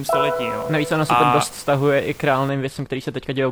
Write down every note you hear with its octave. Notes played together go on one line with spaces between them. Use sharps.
B4 E5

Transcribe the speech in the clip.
století. Jo. Navíc ono se A- to dost vztahuje i k reálným věcem, které se teďka dějou